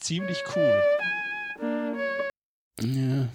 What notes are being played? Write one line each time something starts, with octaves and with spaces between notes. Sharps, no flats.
C#5
D5
G#5
A#3 D4
C#5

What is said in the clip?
ziemlich cool. Ja.